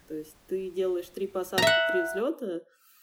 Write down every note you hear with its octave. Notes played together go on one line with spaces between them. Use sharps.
E5 F#5 A#5